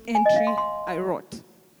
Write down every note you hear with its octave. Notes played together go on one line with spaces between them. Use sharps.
G#5
D#5
F5
C6
C6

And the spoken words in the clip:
entry, I wrote.